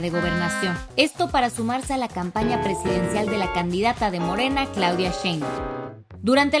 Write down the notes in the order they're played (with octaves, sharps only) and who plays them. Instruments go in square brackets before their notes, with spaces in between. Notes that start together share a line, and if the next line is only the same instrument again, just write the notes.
[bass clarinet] G#3 [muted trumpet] C4
[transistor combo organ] B2 G#5 [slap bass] D#3 F#3 [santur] A3 F4 [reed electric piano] G#4
[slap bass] A#1 G2 C3 [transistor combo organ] E3 A#3 [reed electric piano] F#4 A#4 D5
[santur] D4 [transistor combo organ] C#5 F5
[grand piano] C#4 D#4 G#4 A#4 G#5 A5
A#3 C4 D4 D#4 F#4 G4
G4 G#4 C#5 D5
C3 B3 C#4 D#4 G4 G#4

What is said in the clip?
de Gobernación. Esto para sumarse a la campaña presidencial de la candidata de Morena, Claudia Sheinbaum. Durante